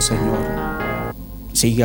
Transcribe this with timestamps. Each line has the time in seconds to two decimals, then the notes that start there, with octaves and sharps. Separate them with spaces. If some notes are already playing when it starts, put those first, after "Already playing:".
Already playing: G#4
0.11 D#2
0.34 G#3
0.57 D#3
0.80 A#1 G#4